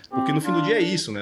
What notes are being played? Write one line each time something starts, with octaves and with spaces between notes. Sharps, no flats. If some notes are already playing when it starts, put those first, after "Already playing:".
C4 G4
D4 F4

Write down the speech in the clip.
Porque no fim do dia é isso, né?